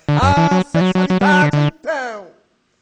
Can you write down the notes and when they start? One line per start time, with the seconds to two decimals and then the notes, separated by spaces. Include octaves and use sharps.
0.09 D3
0.22 F#2
0.37 E3
0.51 F#3
0.74 E3
0.81 F#3
0.95 F#3
1.10 F#3
1.21 G3
1.32 F#3
1.42 D3
1.53 D3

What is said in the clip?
A sexualidade, então,